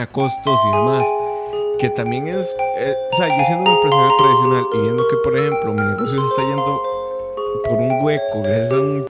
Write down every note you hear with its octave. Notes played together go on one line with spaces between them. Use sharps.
G5
E5 C6
G#4 G#5
G5 G#5
G5
G#4
G5
G5
C5
C5 G5
C5
C5 A#5
G5
F5 G#5
G#4 A#5
F5 C6
A#5
G4 C6
G4
A#4
A#4 C#6
A#4
E6
G5
G5 F6
E6
G#4
C6
C5
A#5
F5 C6
C5
C5
G#4 C#6
E5
G5
C#5
C#5
G4